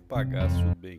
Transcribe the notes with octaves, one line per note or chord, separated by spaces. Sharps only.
C3
F2